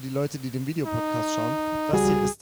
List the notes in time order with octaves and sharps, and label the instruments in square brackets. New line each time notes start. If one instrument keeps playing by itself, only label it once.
[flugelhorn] D#4
[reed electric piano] C#2 G3 F#4 [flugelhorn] G#4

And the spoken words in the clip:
die Leute, die den Videopodcast schauen, das hier ist